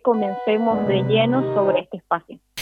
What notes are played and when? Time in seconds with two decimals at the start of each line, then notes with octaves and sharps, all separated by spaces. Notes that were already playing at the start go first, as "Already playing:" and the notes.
0.14 B4 F#5
0.71 G#3 B3 D5
0.86 C3
1.34 D#3 D#4 G4
1.62 F#4 C5 G#5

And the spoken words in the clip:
comencemos de lleno sobre este espacio.